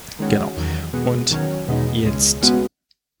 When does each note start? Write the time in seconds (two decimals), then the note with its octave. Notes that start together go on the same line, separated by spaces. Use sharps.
0.19 D#3 G#3 C#4 F#4
0.57 E2 D#3 F#3
0.93 B2 G#3 B3 F#4
1.31 D#3 F#3 C#4
1.68 E2 B2 G#3 D#4
2.05 C#2 C#3 G#3
2.41 C#3 G#3 B3 F#4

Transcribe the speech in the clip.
Genau. Und jetzt